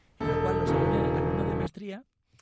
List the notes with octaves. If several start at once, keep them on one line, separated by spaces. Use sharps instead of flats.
E1 A4
E2 C#3 F#3